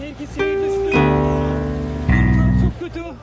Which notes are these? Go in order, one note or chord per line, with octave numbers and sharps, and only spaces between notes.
G4
D2 B3 D#7
B1 G#2